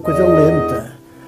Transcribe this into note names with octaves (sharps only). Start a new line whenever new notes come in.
E2 D#5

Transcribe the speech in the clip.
coisa lenta